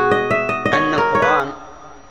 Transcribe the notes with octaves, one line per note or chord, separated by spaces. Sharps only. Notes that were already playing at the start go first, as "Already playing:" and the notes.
Already playing: B2 F#4 G#4
D#5
E5
D#5
D#5
C#5
A#4
C#5
B4